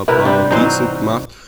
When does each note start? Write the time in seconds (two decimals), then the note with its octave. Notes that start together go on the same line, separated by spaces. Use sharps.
0.08 C3 E4 A#4 B4
0.25 G3 C4 D4
0.51 E3 F#3 C4 D#4 C5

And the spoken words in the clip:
ein paar Notizen gemacht.